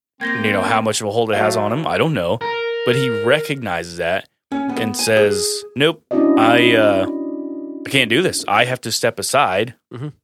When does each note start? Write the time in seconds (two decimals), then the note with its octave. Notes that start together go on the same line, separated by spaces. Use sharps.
0.21 A#3 C4 G5 G#6 A#6 G7
1.33 F#3 A3 F5
2.41 A#4
4.52 C#4
4.69 B3
4.99 G#5
5.17 G#4
6.11 C#4 D4 E4 F#4 D5 D#5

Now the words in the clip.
You know how much of a hold it has on him, I don't know, but he recognizes that and says, "Nope, I uh, I can't do this. I have to step aside Mhm.